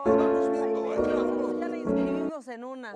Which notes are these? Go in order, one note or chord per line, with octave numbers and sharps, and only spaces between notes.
A3 C#4 F4 A4 C#5
B3 D#4 F#4 A#4 D5
F#3 A3 C#4